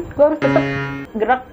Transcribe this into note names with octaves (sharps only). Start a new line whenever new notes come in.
C#3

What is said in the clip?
gue harus tetap gerak